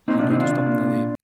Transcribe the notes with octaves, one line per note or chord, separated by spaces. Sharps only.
A#3 C4 D#4
C3 D4 F4
C4 D#4
D#3 D4 F4
C3
A#3
C3
A#2